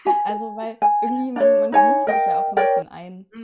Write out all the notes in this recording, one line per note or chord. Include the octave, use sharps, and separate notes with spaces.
G#5
G#5
D4 C#5
D#4 C#5 G#5
A#4 D#5 G5
A#4 C#5 D5 G5